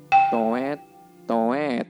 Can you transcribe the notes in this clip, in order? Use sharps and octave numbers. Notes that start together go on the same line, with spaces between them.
G5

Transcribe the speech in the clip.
toet toet